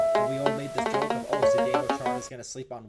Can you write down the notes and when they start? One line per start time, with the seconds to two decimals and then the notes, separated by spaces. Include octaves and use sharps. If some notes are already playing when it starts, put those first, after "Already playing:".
Already playing: E5
0.15 G#3
0.46 A3
0.78 A#3
0.86 A3
0.94 G#3
1.02 A3
1.10 A#3
1.33 G#3
1.42 A3 C#5
1.58 A#3
1.74 D3 D4
1.89 C#3 C#4
2.06 B3